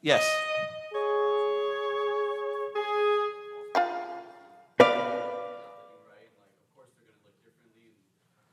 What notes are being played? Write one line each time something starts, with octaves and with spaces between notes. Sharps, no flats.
D#5
G#4 C#5
G#4
F4 F5 G5
B4 D5 F5